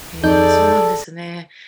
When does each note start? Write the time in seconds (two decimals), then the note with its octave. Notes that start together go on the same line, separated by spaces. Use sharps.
0.24 F2 D#4 G#4 A4 D5 G6